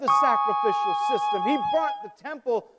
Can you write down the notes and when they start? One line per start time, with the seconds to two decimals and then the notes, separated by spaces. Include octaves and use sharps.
0.08 G#5 C#6 D#6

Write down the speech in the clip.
the sacrificial system. He burnt the temple